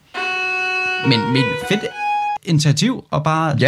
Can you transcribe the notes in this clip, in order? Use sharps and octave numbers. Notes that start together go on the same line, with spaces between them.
F#4
A#4
B4
F#5
G#5